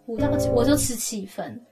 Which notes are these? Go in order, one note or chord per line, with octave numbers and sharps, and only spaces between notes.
E1 A2 C#4 G4 C5 D5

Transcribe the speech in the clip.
五到七，我就吃七分。